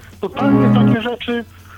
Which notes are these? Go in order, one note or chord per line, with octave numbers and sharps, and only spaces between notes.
B2 G#3 C#4